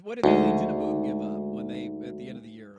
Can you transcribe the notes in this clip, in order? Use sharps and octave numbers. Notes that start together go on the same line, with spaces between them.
D2 G#3 D#4 F#4